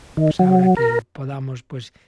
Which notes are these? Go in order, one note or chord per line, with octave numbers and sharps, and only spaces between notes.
D#3
F#3
A#4